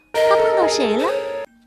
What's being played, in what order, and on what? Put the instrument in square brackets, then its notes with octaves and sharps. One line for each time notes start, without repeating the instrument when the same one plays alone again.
[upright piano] A#4 [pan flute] D#5
[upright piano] A4
G#4
A4
[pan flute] C5
C#5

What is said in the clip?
他碰到谁了？